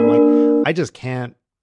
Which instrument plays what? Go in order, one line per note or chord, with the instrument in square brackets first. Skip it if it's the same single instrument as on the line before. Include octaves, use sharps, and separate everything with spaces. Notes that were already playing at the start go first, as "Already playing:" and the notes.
Already playing: [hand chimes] A#3 D4 A#4